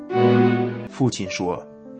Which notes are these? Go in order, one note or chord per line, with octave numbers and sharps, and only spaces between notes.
A#2 G#3 B3 F#4